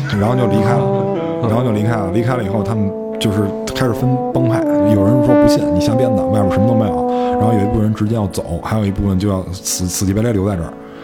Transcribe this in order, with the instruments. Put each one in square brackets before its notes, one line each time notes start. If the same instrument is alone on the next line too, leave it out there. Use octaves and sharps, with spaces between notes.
[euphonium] G3
E3
C3
E3
F3
G3
A3
C3
B3
E4
D4
D4
D4
D4
C4
B3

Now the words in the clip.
然后就离开了，然后就离开了。离开了以后，他们就是开始分帮派，有人说不信你瞎编的，外边什么都没有。然后有一部分人直接要走，还有一部分就要死死乞白赖留在这儿。